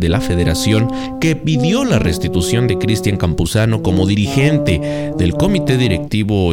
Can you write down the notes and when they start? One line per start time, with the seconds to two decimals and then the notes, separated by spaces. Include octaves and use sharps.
0.05 C4
1.51 B3
1.68 A#3
1.86 A3
2.05 F#3
3.67 E3
3.86 D#3
4.22 C#3
4.40 D3
4.76 D3
5.12 D#3
5.30 D3
5.48 D3
5.66 C#3
5.84 D3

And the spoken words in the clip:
de la Federación que pidió la restitución de Cristian Campuzano como dirigente del Comité Directivo